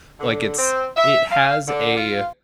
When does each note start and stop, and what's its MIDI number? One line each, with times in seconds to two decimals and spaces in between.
0.19 0.56 50
0.58 0.87 60
0.96 1.21 76
1.31 1.57 77
1.68 1.95 50
1.96 2.26 65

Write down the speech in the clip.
Like it's it has a